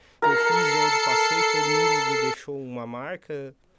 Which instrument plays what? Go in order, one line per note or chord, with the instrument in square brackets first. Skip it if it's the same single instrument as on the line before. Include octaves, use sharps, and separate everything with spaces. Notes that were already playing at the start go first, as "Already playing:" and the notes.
[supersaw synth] A4 C7 C#7 [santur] A#4 A#5